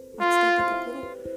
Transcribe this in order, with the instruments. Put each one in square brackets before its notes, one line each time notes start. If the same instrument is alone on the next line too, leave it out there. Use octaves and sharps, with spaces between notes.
[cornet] F4